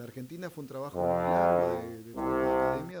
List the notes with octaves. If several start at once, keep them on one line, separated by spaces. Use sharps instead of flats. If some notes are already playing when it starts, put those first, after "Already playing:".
F2
C2 C3